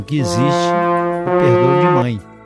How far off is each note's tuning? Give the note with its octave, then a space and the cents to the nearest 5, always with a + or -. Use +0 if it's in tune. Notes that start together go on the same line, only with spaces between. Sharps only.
F3 -15
F3 +35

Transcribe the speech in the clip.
que existe o perdão de mãe.